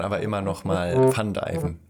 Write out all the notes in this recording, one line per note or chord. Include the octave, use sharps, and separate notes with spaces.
E3
D3
E3
E3
C3
E3
D3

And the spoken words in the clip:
aber immer noch mal Fundiven.